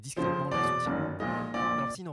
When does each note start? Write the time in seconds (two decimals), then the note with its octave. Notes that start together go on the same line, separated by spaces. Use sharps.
0.16 F2 C#3 F3 C5
0.51 E2 B2 F#3 D5
0.86 G1 F#2 D#3
1.20 B1 A#2 F3 G#3 D#5
1.54 A#1 A#2 F3 D5